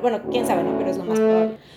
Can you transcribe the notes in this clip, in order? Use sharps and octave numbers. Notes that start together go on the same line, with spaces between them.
D2 A2 C#4 F#4
A3